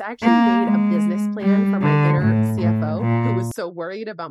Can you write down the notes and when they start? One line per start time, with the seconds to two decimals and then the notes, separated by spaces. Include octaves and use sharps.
0.22 A#3
0.62 G#3
1.41 G3
1.82 D3
2.21 A2
2.61 A2
3.00 A#2